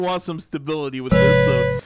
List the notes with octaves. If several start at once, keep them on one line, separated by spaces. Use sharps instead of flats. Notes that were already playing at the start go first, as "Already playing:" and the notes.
G#1 C3 F3 G#3 B4 C#5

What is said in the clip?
want some stability with this, so